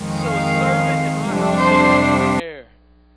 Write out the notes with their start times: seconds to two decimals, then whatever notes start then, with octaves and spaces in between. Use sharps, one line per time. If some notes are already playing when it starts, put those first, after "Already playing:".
Already playing: F2 D#3 G#3
0.24 F5
1.26 F2 C3 G3 D4
1.60 C5